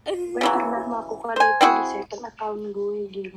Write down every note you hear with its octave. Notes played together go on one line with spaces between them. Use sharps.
C#3 E3 F#3
C5 G#5
C4 E4 F#4 G#4